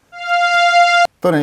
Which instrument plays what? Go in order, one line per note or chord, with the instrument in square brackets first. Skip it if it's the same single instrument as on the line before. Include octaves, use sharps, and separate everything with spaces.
[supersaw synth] F5